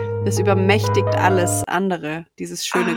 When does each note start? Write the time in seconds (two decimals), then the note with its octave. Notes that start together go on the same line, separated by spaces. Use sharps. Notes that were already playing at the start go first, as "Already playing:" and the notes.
Already playing: G#2 A#4
0.22 G#2
0.37 G#4
0.52 G#2
0.83 G#2 B4
1.07 D#5
1.14 D4
1.30 F5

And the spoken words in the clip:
das übermächtigt alles andere, dieses schöne Ah.